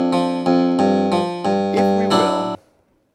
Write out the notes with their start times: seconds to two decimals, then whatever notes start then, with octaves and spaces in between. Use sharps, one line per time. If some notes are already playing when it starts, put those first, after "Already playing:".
Already playing: F2 D4
0.13 F3
0.46 F2
0.79 G2
1.12 F3
1.45 G2
1.77 G2
2.11 F#3 D4 E4